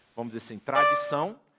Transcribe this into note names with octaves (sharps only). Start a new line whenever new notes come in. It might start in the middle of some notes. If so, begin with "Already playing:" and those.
D5